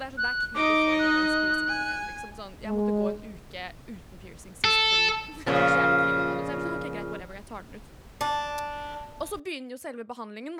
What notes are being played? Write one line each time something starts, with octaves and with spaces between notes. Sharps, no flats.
F#6
D#4 D#5 D6
F#6
G#5
G#3
A4
A#2 C#3 F3
D4